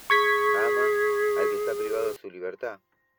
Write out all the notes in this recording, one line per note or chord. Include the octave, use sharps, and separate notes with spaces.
G#4 C#6 G#6 B6